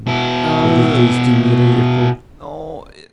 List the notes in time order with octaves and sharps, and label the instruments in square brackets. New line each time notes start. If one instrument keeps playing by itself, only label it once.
[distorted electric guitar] B2 E4